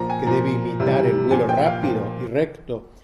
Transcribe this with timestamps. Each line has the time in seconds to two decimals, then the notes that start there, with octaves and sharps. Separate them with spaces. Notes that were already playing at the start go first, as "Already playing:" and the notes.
Already playing: A#2 F3 A#5
0.10 G#5
0.27 A#2 F3 A#5
0.80 C3 E3 G3
1.31 A#2 F3 G#5
1.49 G5
1.66 F5
1.83 A#2 F3